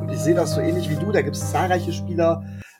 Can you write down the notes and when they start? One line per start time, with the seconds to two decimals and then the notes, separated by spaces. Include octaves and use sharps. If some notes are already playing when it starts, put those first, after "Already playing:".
Already playing: G#2 D#3 G3
0.08 D#5
0.21 F5
0.35 D#5
0.51 G2 G3
0.97 C5
1.41 G2 G3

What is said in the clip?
Und ich sehe das so ähnlich wie du. Da gibt es zahlreiche Spieler,